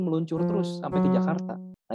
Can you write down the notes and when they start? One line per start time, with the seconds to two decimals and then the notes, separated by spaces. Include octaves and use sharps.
0.37 F3
0.92 F#3